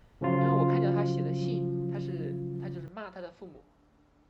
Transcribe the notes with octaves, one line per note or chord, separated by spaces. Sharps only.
C#3 F3 F#3 F4